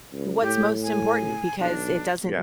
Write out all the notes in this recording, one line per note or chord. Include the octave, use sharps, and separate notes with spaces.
C#2
A2 G4
G#5
B1 D4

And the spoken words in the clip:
what's most important because it doesn't Yeah.